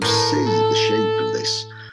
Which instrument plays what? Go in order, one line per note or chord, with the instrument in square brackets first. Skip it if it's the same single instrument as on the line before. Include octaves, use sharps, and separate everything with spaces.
[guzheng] A2 [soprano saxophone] A#4
[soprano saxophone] A4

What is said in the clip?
of see the shape of this